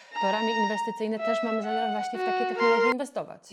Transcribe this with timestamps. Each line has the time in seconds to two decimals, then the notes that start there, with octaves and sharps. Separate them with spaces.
0.13 A#5
1.19 E5
1.64 F#5
2.16 F#4
2.58 A#4 C6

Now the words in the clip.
to ramię inwestycyjne też mamy zamiar właśnie w takie technologie inwestować.